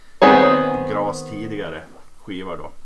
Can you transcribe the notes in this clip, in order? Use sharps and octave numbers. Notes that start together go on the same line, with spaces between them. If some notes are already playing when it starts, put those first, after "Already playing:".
D#3 B3 C4 G#4 C#5